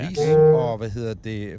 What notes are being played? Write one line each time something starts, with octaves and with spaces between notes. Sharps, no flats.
D3
D#3